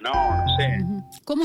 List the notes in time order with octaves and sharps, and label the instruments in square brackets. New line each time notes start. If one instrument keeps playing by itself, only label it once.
[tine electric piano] G1 G5
F2
C3